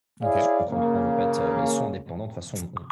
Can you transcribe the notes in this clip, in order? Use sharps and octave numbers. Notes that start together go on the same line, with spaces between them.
E4 G#4 C#5 D5 F5
C#3 A#3